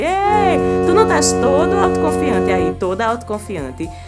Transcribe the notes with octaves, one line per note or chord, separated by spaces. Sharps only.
F#2 F#4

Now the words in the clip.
Ei, tu não estás todo autoconfiante aí, toda autoconfiante,